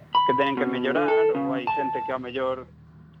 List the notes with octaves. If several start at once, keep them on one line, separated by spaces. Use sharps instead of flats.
B5
B2
D3
A4
C#3
A5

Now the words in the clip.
que teñen que mellorar ou hai xente que ao mellor